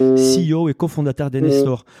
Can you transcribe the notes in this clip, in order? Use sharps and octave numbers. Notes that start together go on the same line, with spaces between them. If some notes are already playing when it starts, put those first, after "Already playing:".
Already playing: C3
D#3
C#3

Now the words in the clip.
CEO et cofondateur des Nestor.